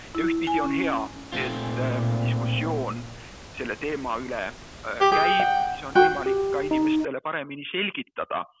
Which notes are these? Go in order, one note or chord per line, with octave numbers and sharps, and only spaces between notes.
E4
G#5
C#4
A#2 A3 C4 F4
G4
G#4 G5
F#5
F#4 G5
G4
D#4